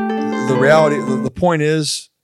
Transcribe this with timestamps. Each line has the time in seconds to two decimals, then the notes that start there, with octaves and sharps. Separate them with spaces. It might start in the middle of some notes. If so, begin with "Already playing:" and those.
Already playing: A3 F4 G4
0.09 A4
0.17 D4
0.32 C5
0.47 D3
0.55 B4
0.77 D3 C5
1.07 A3